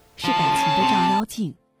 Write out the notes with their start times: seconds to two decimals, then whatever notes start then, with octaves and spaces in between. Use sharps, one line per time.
0.24 F3 A5
0.36 D#3
0.44 D3
0.52 C#3
0.80 C3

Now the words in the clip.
是感情的照妖镜，